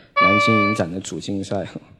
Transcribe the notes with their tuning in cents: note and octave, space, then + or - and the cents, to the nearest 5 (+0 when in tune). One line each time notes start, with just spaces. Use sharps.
D5 -20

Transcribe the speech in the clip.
南京影展的主竞赛，